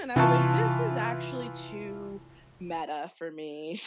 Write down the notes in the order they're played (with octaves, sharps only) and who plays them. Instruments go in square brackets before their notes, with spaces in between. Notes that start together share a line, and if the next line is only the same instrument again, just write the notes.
[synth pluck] C3 C#6 [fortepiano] E3 F4 A5